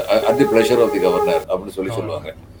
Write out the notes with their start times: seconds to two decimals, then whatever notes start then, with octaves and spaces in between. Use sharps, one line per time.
0.22 G#4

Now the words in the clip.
at the pleasure of the governor அப்படின்னு சொல்லி சொல்லுவாங்க.